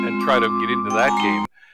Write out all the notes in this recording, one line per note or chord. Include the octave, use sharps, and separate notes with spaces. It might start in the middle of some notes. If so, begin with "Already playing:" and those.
Already playing: G#3 C4 F4 C6
D6
G5
G#5
A#5
G#3 D#4 C6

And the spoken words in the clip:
and try to get into that game.